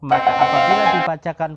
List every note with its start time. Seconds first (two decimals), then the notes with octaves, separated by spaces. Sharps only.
0.12 C4 F#5
0.27 F#5
0.41 F#5
0.56 F5
0.71 F#5
0.86 G#5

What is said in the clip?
maka apabila dibacakan